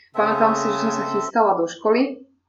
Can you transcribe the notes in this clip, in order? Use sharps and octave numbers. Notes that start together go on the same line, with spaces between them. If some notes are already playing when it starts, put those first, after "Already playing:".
C#3 C4 A4 E5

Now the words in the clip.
Pamätám si, že som sa chystala do školy